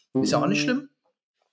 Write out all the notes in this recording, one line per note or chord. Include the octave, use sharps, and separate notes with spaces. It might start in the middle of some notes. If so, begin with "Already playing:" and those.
C3
G#2
F2
D3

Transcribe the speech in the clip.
Ist ja auch nicht schlimm.